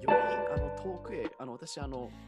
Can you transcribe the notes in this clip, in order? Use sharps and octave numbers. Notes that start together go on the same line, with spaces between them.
B4 D5 A5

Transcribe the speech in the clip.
よりあの遠くへあの私あの